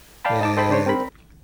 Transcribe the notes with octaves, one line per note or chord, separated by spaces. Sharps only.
D5 F5 G5 A5 B5
D#4 A5 D6
A4 C5 D#5 G5 A5 B5
C#3 D4 C5 C#5
C4 A#4 B5